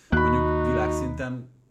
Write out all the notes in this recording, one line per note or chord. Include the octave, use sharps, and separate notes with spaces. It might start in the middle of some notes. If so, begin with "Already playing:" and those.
D#2 A#3 D#4 F#4 B5 F#6